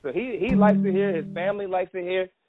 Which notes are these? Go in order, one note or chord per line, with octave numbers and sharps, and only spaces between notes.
D#3 G3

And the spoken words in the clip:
So he he likes to hear his family likes to hear.